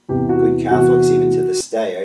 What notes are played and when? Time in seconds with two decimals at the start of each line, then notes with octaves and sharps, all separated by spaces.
0.09 E2 C3 E3 G4
0.29 F#4
0.70 E2 C3 E3 F#4